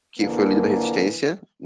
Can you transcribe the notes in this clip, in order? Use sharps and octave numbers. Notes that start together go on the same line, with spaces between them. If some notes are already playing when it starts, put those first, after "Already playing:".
F2 D3 E3 A#3